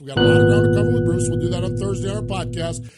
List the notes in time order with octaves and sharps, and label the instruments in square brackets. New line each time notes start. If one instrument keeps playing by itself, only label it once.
[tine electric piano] G#1 A#2 B3 F#6